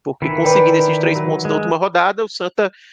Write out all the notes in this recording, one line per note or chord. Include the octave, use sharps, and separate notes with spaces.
D#3 E3 E4
B4 D5 G5
F#3
G#3